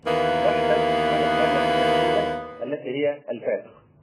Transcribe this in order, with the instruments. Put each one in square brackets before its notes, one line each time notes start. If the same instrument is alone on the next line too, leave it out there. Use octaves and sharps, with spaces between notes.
[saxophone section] D#2 E3 A#3 B3